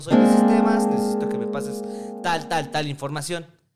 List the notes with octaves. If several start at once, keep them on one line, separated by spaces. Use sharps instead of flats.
G#3 A#3 C4 D4